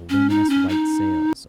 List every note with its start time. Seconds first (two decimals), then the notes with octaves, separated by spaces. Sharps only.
0.10 C#4
0.30 D#4
0.50 C#4
0.69 D#4